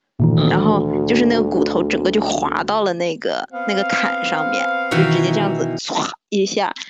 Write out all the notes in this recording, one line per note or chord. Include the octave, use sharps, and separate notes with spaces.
D2 A#2 D#3 E3
B3 C4 F5
B2 D#3 E3